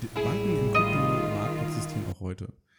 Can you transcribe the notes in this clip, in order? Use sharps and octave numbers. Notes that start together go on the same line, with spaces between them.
A1 G3 E4 G#4
D#3 F4 D#5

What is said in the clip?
Banken im Kryptomarkt existieren auch heute.